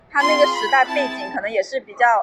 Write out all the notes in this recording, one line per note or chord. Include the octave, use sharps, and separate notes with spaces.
C4 F4 G#4 C6
B5
C4 E4 G#4 A5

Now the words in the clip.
他那个时代背景可能也是比较，